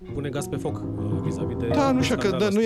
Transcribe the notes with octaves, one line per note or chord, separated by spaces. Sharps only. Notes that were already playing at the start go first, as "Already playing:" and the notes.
Already playing: F#3
A#2
A#2
F#3
A1
G#2
A1
A1
F1
F1
F1
C3
C#2 D#5
C#2
C#2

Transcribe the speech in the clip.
pune gaz pe foc uh, vis-a-vis de Da, nu de știu că scandalul da, nu,